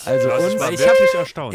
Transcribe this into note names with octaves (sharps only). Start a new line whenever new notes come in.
C5
C5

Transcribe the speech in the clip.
Also Klaas, uns, ich war ich hab- wirklich erstaunt.